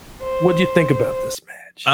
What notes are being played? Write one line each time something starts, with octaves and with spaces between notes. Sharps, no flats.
C5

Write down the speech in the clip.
What do you think about this match?